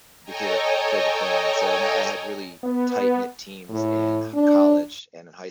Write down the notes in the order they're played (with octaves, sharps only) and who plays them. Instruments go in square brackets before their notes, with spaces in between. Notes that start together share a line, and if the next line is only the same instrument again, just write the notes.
[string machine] A4 C#5 D#5 G5 G#5 A#5
[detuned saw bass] B3
[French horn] A2
D4